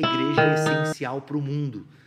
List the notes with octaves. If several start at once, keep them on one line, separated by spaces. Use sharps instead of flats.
E4
D#3
D#4